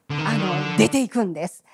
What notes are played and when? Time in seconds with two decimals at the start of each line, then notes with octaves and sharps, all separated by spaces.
0.10 D3
0.18 D#3
0.27 D3
0.39 D#3
0.49 D3